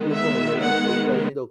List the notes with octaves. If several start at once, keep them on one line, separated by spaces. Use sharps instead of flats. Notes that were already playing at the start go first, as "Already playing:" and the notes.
Already playing: D#3 G#3 B3
E5
F#5